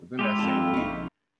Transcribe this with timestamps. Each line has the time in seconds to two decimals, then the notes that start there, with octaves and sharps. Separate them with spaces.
0.19 G#3 E4 F4 G4
0.39 F2 A5
0.74 A#1 C#3 D#4